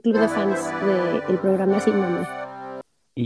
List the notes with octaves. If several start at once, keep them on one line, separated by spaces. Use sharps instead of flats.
G2 E3 B3 E4 A4 C5
B4 D5
C5 E5
B4 D5
G2 D3 G3 C4
D5 F#5
C3 G3 C4